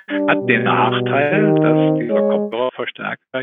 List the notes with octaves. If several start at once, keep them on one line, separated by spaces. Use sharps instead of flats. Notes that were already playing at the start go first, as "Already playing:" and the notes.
G3 D4
B2
D#3 G4
C4
G#3 C#5